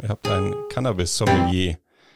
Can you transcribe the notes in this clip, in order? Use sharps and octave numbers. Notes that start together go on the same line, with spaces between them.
G#4
E3 G3 C4